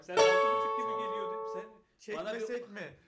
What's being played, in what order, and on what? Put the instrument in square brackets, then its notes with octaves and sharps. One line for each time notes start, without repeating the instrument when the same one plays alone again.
[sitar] A4 C#5